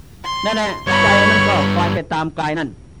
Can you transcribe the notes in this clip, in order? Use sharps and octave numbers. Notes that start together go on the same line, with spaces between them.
C6
G2 B3 C#5 B5 C#6